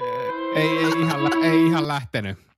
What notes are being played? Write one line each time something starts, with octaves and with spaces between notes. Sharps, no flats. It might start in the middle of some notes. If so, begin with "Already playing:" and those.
Already playing: B4
E4 C5
C#5
E4